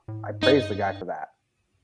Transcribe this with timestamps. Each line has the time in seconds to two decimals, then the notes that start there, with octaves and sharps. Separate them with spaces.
0.08 A2
0.26 G#2
0.42 G2 D#4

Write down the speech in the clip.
I praise the guy for that.